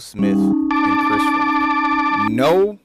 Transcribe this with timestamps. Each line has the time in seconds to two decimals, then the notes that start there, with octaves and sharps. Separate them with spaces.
0.19 G3 C#4 D#4
0.71 A5 D6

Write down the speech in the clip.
Smith and Chris Rock. No,